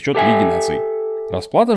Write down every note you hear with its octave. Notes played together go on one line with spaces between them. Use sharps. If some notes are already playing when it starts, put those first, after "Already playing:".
G4 A4 E5 G#5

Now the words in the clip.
счет Лиги наций. Расплата